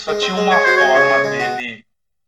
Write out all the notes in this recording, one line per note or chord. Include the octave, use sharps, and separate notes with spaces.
G#3
C4
G#3
G#3 C#5
F#4 C5
C#5
G#3
C#3 C#5
C#3
G#3
F#4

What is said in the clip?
Só tinha uma forma dele